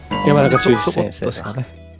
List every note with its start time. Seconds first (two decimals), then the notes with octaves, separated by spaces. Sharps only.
0.11 G1 B5 F7
0.42 G#3 F#5
0.55 D#6 G#6
0.73 B4 G#5 D6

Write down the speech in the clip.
山中中史先生が、ね。